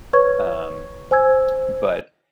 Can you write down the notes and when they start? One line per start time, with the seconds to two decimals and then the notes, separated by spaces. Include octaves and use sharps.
0.13 B4 C#5 C#6 G#6
1.11 C5 G#5 E6 G#6